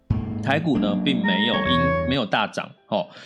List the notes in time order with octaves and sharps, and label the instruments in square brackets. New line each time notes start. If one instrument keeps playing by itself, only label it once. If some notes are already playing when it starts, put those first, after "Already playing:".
[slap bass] G#2 A#3
F#3 A#3 D4
[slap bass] G#3 [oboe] A#5
[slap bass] F#3 G3 A3 [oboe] C#5
[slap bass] E2 G2 E3 [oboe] C#5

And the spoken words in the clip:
台股呢并没有因没有大涨，哦，